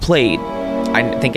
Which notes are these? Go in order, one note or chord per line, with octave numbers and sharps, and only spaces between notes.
G3 A#3 C#4 E4